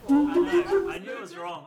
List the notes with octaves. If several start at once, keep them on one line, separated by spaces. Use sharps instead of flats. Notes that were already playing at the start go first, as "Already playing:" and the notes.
C#4
D4
F4
F4
G4